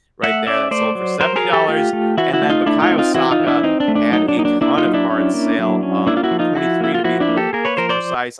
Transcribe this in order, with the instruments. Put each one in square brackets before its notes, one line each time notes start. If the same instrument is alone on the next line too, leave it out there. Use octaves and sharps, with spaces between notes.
[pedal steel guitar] A3 E5 F#5
C#4 D5 E5
A3 C5 D5
F#3
F#3 A#4 C5
G#4 A#4
F#3
G4 A4
A3 F4 G4
A3
E3 E4 F#4
E4 F#4
A3
D#4 F4
A3 D4 E4
D#4 F4
C4
D#4 F4
E3 E4 F#4
D#4 F4
E3
D4 E4
C4 D#4
D4
A3
D4
F#3 D#4
D4
A#3 D#4
D4
A#3 D4 E4
D#4 F4
F#3
D4 E4
C#4
A#3
F#3
C#4
A#3 D4 E4
F4
E4 F#4
F3
D#4 F4
F3 E4 F#4
A#3 E4
F4
F3 E4 F#4
D4 E4
A#3
G4 A4
A#3 G#4 A#4
B4 C#5
F3 A#4 C5
C5 D5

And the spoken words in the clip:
right there that sold for $70. And then Bukayo Saka had a ton of cards sale, um, 23 to be precise,